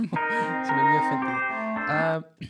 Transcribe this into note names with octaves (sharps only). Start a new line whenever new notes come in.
D#4 A#4
C4
D#4 A#4
C4
G4 C5
A3
D4 A4 C5